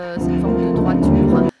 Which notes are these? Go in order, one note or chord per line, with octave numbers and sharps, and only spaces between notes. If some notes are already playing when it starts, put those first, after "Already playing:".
D2 C3 F3
F3 A3 C4 F4 A#4
C#2 C3 F3 A3 D4
D#2 D3 G3 A#3
F#3 B3 E4